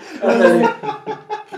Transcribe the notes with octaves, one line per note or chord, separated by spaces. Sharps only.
A#3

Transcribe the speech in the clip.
sí.